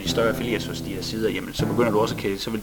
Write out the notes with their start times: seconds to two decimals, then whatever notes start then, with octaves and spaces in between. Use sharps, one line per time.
0.06 E2 C3
1.59 A2 D3 E3 F3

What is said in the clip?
de større affiliates hos de her sider, jamen, så begynder du også at, så, vil,